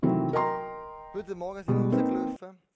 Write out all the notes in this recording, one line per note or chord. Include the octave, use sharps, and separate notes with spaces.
C3 D#3 E3 F#3 A3 C4
A#4 D#5 G5 A#5 C6
B2 G3 G#3
A#3 C4 D#4 A#4 B4